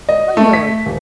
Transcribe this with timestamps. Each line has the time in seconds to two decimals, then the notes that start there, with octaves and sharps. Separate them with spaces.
0.09 D#5
0.37 A3
0.53 B6
0.86 D#1